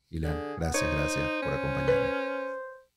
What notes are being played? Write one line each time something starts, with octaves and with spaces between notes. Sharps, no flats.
D3 G#4
B3
D#4 C5 C#5
C#4
B4 C#5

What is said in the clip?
Ilan, gracias, gracias por acompañarnos.